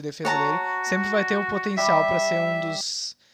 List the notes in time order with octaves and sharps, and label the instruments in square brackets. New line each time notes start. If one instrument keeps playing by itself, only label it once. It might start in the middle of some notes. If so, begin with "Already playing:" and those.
[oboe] F#4 [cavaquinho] C#5 A5 A#5
[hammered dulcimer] G3 [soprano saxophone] E5